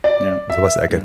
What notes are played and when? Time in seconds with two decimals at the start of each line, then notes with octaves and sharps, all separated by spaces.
0.04 D5
0.50 E5